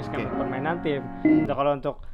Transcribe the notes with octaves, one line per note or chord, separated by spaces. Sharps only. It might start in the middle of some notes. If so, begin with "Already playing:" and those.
Already playing: B1 A#2 G#3 D#4
A#2 F#3 C#4 F#4
D#3 F#3 A#3 D#4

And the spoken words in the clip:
skema Oke. permainan tim. Hmm. Nah, kalau untuk